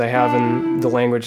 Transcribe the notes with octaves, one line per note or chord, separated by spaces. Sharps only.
D4
E4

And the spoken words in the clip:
I have in the language